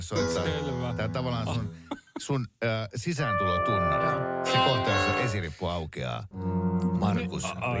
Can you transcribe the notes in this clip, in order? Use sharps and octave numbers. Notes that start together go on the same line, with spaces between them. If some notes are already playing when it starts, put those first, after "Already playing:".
E2 B4
D5
F2 C3
C4 C5
G2 D3 G#3 C#5
F#2 F3